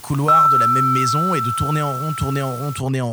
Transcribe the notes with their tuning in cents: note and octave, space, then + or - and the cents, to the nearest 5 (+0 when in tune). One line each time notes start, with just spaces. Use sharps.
E6 +15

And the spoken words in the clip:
couloir de la même maison et de tourner en rond, tourner en rond, tourner en